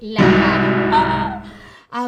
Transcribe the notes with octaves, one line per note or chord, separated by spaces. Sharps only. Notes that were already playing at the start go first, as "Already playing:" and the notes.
C2 G#2 F#3 G3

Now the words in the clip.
la cara. A